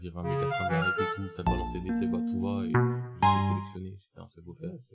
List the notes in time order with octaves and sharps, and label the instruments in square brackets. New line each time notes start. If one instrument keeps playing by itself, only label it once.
[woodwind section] C#3
F5
E3
F6
A4
[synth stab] A#1 A5
[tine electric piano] A#3
[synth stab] B2
[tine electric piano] G2 G3 [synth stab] G#5 A#5 C6